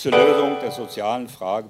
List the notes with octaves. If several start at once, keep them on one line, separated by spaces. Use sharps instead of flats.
G#4 A4 B4 D5 F#5 G5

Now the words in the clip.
zur Lösung der sozialen Frage,